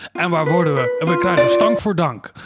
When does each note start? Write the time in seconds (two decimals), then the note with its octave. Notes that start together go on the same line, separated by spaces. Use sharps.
0.15 F4
0.46 B4
0.76 B4
1.07 F4
1.37 F4 D5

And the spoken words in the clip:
En waar worden we? En we krijgen stank voor dank.